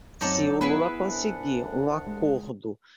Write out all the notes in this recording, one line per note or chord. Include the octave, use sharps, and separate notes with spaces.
F#2 F#3 C4 D#4 A4 D5
B3 E4 G#4 B4
C2 D4 F#5
G#3